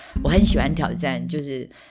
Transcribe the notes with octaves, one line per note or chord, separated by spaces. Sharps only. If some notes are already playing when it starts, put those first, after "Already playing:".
C4
A#3
A3
G3
F3